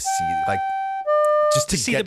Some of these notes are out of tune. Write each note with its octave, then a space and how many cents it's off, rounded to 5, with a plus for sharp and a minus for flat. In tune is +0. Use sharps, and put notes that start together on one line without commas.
G5 -20
D5 +40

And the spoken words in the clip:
see, like, just to, To get